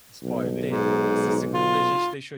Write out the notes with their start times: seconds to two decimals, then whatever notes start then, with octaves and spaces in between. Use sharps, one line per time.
0.23 B1
0.70 G#2
1.54 F4